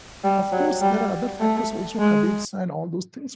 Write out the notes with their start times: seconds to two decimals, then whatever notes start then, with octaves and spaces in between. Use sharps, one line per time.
0.24 G3
0.52 F#3
0.81 G3
1.40 A3
1.99 G#3